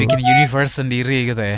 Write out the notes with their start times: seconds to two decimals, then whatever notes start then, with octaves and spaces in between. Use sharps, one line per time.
0.08 E5
0.24 F#5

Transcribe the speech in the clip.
bikin universe sendiri gitu ya.